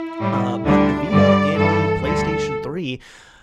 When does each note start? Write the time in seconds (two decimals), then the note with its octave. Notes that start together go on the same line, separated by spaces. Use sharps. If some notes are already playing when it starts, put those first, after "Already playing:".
Already playing: E4
0.21 A2 G3
0.65 D2 D3 G3 D4
1.11 G2 D3 G3 D5
1.57 G2 E3 G3 A4
2.02 D2 D3 G3 A4